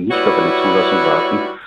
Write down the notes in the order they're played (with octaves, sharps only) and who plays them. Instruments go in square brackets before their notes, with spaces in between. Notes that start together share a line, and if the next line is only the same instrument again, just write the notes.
[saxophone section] G3 E4 F#4 B4 C#5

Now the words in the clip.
nicht auf eine Zulassung warten.